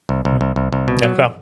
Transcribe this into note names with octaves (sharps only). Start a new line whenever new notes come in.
C2
C2
C2
C2
C2
B2
F#3